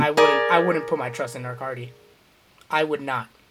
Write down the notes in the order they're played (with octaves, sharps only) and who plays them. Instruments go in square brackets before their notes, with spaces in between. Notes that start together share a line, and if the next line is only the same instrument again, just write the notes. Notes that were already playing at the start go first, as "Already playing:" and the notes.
[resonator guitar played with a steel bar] G#4 A#4 D5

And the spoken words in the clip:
I, I, wouldn't. I wouldn't put my trust in Icardi. I would not.